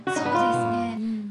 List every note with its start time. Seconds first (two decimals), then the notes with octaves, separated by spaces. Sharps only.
0.07 F#4
0.16 D#4
0.25 B3
0.35 F4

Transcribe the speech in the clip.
そうですね、うん。